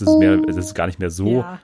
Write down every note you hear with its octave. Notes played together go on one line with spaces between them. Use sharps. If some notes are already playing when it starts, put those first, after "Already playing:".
D#4